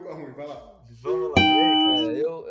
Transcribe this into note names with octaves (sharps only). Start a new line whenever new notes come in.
F#4
D#4 G5 F#7